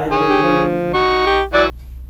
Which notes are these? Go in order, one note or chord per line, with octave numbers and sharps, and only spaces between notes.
G#4 C#5
G4
F3
D#4 F#4 C#6
G4
E3 F#3 F#4 D5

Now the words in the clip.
had been dealing with me.